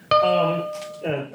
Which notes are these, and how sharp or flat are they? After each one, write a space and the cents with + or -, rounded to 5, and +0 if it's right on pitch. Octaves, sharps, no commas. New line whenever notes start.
D#5 -40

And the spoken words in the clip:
Um, uh,